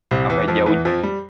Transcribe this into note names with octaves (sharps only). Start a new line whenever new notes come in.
C2 C3
E2 E3
F2 F3
E2 E3
F2 F3
G3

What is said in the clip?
apa ya, jauh